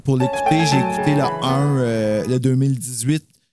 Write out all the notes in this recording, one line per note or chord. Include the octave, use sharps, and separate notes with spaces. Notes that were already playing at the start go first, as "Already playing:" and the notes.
C#4 A5
G#5
A3 G5
G#5
F#3 A5
C#3
E3 B5
B3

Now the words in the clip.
pour l'écouter. J'ai écouté le 1, euh, le 2018,